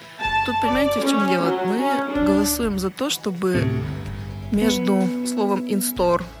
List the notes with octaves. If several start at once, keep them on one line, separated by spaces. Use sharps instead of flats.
A5
D5
C#4
F#3
C#4
D4
D2 A2 C3
G1
B3